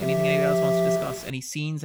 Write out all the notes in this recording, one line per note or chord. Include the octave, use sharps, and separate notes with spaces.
F3 G4 E5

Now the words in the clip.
Anything anybody else wants to discuss? Any scenes?